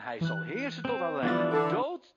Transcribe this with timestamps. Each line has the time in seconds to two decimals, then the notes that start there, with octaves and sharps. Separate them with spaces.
0.21 E3 F#6
0.85 C4
1.23 E3 F3 G3 B3 D4 F4 A6
1.50 D3 A5 D6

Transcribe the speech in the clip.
hij zal heersen totdat hij de dood